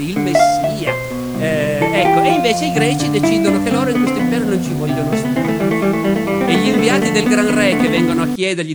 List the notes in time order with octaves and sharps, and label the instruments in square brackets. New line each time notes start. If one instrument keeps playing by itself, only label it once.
[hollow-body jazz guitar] D3
E5
D2 F5
D2 E5
B2 C5
B2
C2
C2
E3 A4
F4
E3 G4
F2 F4
F2
D3
D3
G2 E4
G2 D4
D3 C4
D3 B3
C4
F2 B3
F2
D2
C3
D2 A3
B3
E3 C4
B3
A3
E3 G3
A3
E3 G3
A3
G2 G3
A3
G2 G3
C4
B3
D3 A3
C4
B3
D3 A3
G3
F2 A3
F2 B3
D3 B3
D3 A3
B3
A3
E2 B3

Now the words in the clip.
il Messia. Eh, ecco, e invece i greci decidono che loro in questo impero non ci vogliono stare. E gli inviati del gran re che vengono a chiedergli